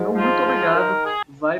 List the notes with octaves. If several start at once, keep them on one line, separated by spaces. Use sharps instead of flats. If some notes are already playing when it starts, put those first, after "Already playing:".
Already playing: G#2
F3 F4
G#2 F4
D#3 A#4
G#4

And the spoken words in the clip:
meu muito obrigado vai